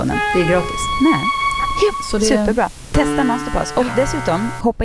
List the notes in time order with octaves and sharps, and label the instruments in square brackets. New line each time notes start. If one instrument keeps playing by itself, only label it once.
[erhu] G#4
C#6
[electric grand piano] D3
B1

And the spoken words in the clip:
funktionen. Det är gratis. Nej. Ja, Så det- Superbra. Testa Masterpass. Och dessutom hoppa